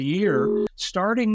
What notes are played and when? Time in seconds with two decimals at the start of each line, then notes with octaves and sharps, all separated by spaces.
0.22 A3 E4 G#4
0.38 F#4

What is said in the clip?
year starting